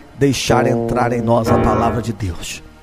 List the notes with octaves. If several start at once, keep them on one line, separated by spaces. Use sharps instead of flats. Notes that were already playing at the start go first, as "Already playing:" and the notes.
A#2
F1 A#1 G4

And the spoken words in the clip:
deixar entrar em nós a palavra de Deus.